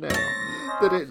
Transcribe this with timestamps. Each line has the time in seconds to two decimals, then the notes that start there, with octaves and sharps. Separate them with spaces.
0.10 C4 C#5 A5 A#6
0.67 C#4 C5 D#5